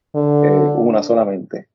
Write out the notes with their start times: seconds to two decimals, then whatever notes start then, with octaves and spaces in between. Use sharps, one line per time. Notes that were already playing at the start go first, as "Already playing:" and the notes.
0.15 D3